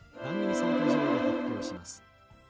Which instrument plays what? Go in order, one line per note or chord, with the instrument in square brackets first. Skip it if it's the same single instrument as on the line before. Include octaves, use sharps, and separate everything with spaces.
[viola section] B3 D4 E4 C5